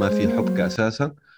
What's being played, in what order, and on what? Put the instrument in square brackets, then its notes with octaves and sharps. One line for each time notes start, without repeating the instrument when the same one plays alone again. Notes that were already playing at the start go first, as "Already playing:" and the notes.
Already playing: [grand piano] C5
[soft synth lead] G#3
A#3
F#3